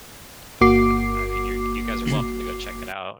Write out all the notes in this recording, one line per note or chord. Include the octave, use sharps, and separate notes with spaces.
G1 A#3 F#4 D6 C7